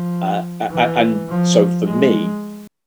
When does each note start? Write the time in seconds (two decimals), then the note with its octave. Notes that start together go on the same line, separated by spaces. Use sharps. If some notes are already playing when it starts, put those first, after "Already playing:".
Already playing: F3
0.71 E3
1.29 F3
1.87 G#3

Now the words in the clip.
uh, and so for me,